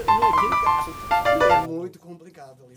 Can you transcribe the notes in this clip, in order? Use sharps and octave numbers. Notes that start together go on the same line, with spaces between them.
A5 C6
A5 C6
C6
B5 D6
B5 D6
A5 C6
F5 A5
D5 F5
B4 D5
F5 A5